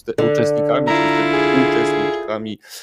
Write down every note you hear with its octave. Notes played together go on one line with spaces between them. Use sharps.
D3
E4 F4 A#5
G#4